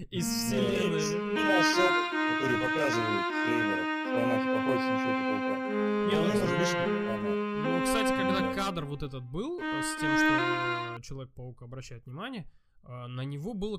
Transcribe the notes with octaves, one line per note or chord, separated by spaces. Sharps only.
A#3
G#3
D#4
F4
D#4
F4
D#4
C4
G#3
F3
G#3
G#3
C4
D#4
D#4
F4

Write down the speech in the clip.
из вселенной, да? Единственная особа, которую показывают в трейлерах, что она типа охотится на Человека-паука. Не, ну, может быть, что она. Ну, кстати, когда Да. кадр вот этот был э, с тем, что Человек-паук обращает внимание, э, на него было